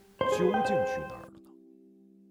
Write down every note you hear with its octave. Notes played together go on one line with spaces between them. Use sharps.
C5
G#4
B4
G5
C5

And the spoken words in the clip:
究竟去哪儿了呢？